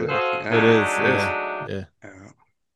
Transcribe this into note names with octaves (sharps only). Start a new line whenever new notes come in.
F#4 G#4 A4 C5 F5
F#3 G#3 A3 D4 D#4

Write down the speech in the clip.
Yeah. though. Yeah. is. It yeah, is. yeah, Yeah.